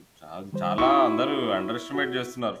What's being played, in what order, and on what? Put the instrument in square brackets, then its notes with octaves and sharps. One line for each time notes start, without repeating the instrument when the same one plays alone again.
[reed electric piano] D#3 G3 C5
[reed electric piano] D#4 F#4 C6 [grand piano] E4 C#6
[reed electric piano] F#4